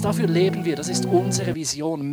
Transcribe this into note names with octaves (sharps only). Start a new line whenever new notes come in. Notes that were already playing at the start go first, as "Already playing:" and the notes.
Already playing: A2 E3 A3
F#5
F#5
B2 F#3 B3 G5